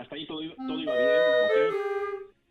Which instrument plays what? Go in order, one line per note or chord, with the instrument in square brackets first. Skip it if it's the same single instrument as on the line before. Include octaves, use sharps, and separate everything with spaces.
[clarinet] C4
[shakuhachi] B4 [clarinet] D#5
[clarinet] A4 [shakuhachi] C5
[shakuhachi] G4 [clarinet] G#4